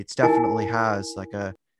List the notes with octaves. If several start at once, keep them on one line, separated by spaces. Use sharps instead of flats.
D#4 E4 A#4 G#5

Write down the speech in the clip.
It's definitely has like a,